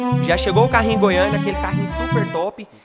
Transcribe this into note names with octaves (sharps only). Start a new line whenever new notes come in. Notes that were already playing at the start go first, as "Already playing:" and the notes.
Already playing: B3
C#3 F3
C#2 C4
C#3 F3
D#2
D#3
G3
D#2 C#4
D#3 G3
C#2 D4
C#3 F3 A#3
C#2 E4
C#3 F3 A#3